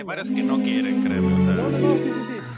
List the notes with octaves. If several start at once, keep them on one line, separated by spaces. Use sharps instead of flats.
G#3 B3 C4
F2 C#3 F#3 A4 A5 C#6
C#3 A3 D#4 E4 F#4 B4
A#5 B5 D#6 F#6 A6 A#6